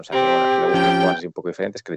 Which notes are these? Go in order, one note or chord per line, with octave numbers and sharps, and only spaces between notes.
C4 G4
F3 C#4 G5